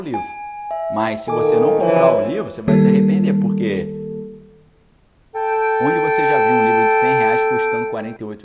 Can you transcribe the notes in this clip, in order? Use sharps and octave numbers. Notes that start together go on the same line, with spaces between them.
G#5
E5
A#2 D#3 A4 G#5 D6
E3 F3 C5 C#5
D#3 G3 A#3 A4
A4 G5